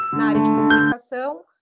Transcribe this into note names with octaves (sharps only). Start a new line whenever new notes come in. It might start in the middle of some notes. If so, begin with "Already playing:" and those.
Already playing: E6
D3
A3
D3
G6